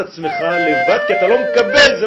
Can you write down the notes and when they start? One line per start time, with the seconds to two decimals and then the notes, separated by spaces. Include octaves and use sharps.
0.23 G5
0.32 F5
0.41 D5
0.50 C5 F5
0.70 C5
0.86 C5
0.89 D5
1.09 D5 F5
1.29 C5
1.48 A#4
1.69 C5
1.83 A#4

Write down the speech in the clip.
עצמך לבד כי אתה לא מקבל, זה